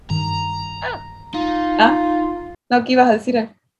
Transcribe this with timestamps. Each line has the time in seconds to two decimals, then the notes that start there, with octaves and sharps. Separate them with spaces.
0.10 G2 D#3 A#5
1.34 D#4 F4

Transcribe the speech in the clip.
¿Ah? No, ¿qué ibas a decir?